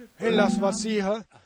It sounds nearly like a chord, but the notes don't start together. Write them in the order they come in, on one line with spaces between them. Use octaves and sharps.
B4 F#4 F#3 A#3 G#3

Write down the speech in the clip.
en las vasijas